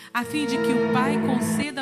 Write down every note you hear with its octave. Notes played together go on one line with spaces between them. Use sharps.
G#2 E3 A3 A#3 A#4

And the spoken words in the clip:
a fim de que o Pai conceda